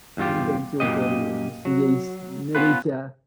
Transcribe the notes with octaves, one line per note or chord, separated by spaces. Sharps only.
E2 G2 G#3 F4 G4
F#2 A#2 F3 A#3 G4 D#5
F#3
B3 C#4 F4 B4